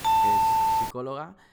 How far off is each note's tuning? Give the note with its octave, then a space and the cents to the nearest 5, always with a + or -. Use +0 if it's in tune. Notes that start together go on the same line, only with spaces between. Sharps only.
A5 +15